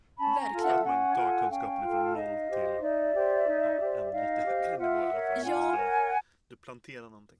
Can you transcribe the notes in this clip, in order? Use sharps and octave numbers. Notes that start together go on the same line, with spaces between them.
C#4 A5 B5
G#5 A#5
F4 A4
E5 F#5
C#4 F#5 G#5
F4 A4
C#4 F5 G5
F4 A4
D#4 D#5 F5
G4 C5
D#4 D5 E5
G4 C5
D#4
G4 C5
D#4 D#5 F5
G4 C5
F4 E5 F#5
A#4 C#5
F4 F#5 G#5
A#4 C#5